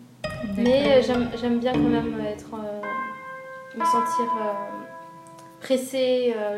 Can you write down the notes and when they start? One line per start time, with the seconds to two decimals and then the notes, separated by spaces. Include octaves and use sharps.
0.24 D#5
0.66 A#5
0.85 A3
1.14 F5
1.74 D2
2.83 C5
3.80 E4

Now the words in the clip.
Mais j'aime bien quand même être. me sentir pressée.